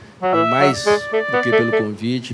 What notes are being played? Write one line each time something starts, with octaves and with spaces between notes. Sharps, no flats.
F#3
E3 E5
F#3
D5
G#3
A3 D5
B3
A3
A3